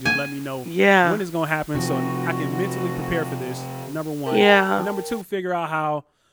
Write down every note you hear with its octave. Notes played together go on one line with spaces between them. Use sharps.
G#5
C3 F3 F#4
G4 A#4 G5 A5